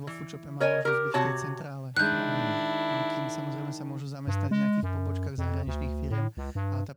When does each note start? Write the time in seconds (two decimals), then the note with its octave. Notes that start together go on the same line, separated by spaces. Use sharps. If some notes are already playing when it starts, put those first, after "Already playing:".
0.07 E3
0.60 A#4 C#5 D#5 G#5
0.85 G4 A#4
1.14 C3 F#4 C#5 A5
1.97 D#3 G#3 D4 E4 F#6 G6
4.27 G2
4.51 G#3
4.83 F#2
5.38 F2
5.67 D2
6.11 A2
6.37 C#2
6.55 G2